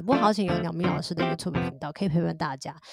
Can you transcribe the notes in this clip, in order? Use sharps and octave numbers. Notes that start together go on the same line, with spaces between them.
F3 A3 D4 F4
E2 D3 F3 A3
F2 D3 F3 C4
F3 C4 E4 G4
F2 C3 F3 B3